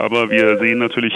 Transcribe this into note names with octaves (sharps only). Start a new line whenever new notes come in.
C5
B4